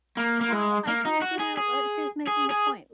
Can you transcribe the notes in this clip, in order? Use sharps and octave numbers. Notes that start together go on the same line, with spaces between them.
A#3
A#3
G#3
A#3
D#4
F#4
G#4
G#4
G#4
G#4